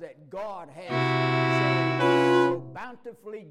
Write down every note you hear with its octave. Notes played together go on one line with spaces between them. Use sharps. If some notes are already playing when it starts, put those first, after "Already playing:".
C3 E4 F#4
C#4 F4 B4